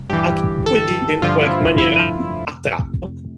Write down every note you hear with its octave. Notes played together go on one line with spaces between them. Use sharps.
G2 E3 G4
A4
G2 D3 F3 F4
E4
E4